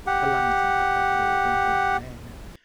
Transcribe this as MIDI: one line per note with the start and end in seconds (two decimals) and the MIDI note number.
0.07 1.97 67
0.07 1.97 78